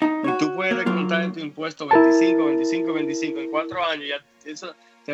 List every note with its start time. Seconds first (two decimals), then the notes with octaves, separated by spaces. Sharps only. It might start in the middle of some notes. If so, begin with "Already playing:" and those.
0.02 D#4
0.24 F#4 C#5
0.71 A#3
0.86 F#3 A#3 F4
1.91 E4 A#4 A5